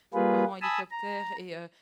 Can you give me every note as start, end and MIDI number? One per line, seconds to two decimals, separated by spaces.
0.14 0.45 55
0.14 0.45 58
0.14 0.45 65
0.14 0.45 68
0.14 0.45 71
0.62 0.80 80
0.62 0.80 81
0.62 0.80 83
0.62 0.80 87
0.62 0.80 88
0.91 1.36 82